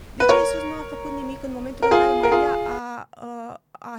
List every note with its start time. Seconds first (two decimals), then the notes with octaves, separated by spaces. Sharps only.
0.20 B4
0.29 A#4 C#5
1.82 A#4
1.91 F4 G#4
2.23 A#4
2.31 F4 G#4